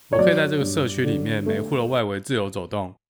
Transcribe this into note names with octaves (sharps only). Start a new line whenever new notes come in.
C#5
F#3 D5
G2
D3
A3